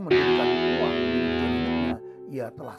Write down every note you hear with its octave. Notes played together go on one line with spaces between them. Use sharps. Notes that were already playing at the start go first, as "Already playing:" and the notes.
E2 F#4